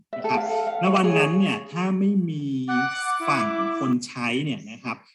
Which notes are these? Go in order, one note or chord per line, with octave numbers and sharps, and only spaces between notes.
E5
A4
F5
F5
C#5
G#4
F#5 D6
E4